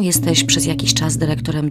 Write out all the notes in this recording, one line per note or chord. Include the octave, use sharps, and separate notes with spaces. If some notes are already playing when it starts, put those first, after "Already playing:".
A#2 D4
C#4
C4
C#4
C2 C#4
A#2
C2